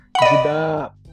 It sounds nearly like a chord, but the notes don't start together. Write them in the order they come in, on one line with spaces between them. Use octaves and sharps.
F#5 B5 D#5 D5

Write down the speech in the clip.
de dar